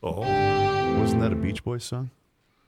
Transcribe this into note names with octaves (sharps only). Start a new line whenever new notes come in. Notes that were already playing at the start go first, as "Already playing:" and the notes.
G#1 G2 D3 G4
F2 C3 E3 A3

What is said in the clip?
Oh. Wasn't that a Beach Boys song?